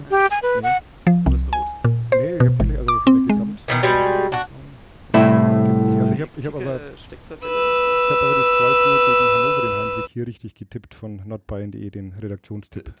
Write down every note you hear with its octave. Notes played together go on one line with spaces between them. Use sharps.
G4
G#5
B4
F#5
F3
C2
G#5
A#2
C5
B2
G#1
D6
C4
G#3
B2 D#3 E3
B2 G3 G#3
D4 F#4
C2 A2 A3 E4
B4 E6